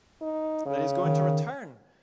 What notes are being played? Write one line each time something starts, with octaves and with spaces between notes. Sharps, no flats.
D#4
C#3
D#3